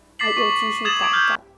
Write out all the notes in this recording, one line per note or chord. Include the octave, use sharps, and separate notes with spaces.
D6 A6 B6 C7 F#7
C#6 B6 F#7
D6 D#6 G#6 A6 E7 F#7
D6 D#6 G#6 D7
F6 G6